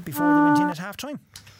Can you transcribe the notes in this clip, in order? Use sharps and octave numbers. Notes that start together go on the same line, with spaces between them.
D4